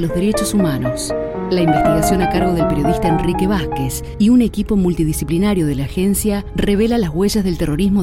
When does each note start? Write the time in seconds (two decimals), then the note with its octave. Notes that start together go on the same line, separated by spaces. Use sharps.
0.09 A3 C5
0.34 A2 D5
0.59 D4 D#5
0.84 D4 D#5
1.10 A#3 D#5
1.34 F#3
1.59 D#4
1.68 F#5
1.76 F5
1.84 G#3 E5
2.03 F5
2.10 G#3
2.22 G5
2.35 E3
2.41 F5
2.59 F#3 E5
2.84 A3 F5
3.04 G#5
3.10 F#3 G5
3.34 D#3 G#5
3.60 A#3
3.72 G#5